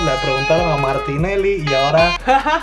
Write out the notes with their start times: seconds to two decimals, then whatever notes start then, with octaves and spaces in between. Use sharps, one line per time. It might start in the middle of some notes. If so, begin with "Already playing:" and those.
Already playing: G#4
1.67 G#4
1.98 F4